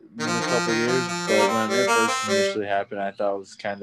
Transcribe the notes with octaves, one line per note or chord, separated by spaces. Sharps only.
D#3
F3
D#3
F3
D#3
F3
F3
G3
A#3
C4
G3
A#3
C4
G3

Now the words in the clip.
in a couple years, but when it first initially happened, I thought it was kind